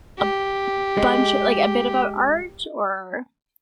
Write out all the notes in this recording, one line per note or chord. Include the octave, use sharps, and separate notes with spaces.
G4
G#3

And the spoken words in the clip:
a bunch, like a bit about art, or